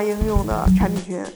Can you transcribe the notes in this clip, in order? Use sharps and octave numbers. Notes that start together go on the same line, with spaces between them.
C#3
D3
E3
F#3
F3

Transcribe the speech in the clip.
应用的产品群。